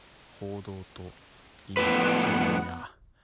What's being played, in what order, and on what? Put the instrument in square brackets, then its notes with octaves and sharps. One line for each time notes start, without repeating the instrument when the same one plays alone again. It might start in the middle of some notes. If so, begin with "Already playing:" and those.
[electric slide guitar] F2 A2 B4 [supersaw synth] B3 F#5